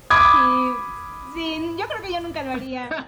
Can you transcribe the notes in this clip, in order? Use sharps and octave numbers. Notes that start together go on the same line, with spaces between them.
B5 D6 D#6 G#6